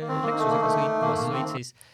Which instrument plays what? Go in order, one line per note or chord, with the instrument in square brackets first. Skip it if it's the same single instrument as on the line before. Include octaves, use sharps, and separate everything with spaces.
[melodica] A#3
[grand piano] D#3 [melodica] C4
[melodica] A#3
[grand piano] D#4
[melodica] A3
[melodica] A#3 [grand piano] D#4
[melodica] A3
[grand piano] D#3
[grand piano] D#3 [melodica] A#3
[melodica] A3
A#3
[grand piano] D#3
[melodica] C4